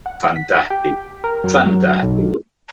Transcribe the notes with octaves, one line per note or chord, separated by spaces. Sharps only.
F#5
B6
G4
A#4
F#2
F#3
B1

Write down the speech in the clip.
fantásticos, fantásticos.